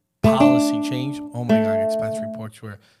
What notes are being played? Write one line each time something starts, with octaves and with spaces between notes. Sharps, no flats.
A3
D4
A3